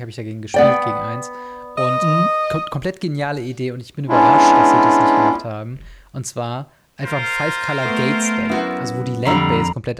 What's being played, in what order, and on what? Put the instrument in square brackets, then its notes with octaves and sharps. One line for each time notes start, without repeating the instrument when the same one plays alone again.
[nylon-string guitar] B3 D5 G5
[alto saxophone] D#5
[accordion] G#3 B3 C#4 D4 E4 F4
[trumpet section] F4 A#4 C5
[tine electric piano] A3 B3
[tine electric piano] F#2 B3 [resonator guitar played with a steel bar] E4 F#4
[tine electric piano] F2 B5 C7 [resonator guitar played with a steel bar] A#2 D3 G3 [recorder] A#5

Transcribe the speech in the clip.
habe ich dagegen gespielt, gegen eins. Und mhm. kom komplett geniale Idee und ich bin überrascht, dass sie das nicht gemacht haben. Und zwar einfach ein Five-Color Gates Deck. Also wo die Landbase komplett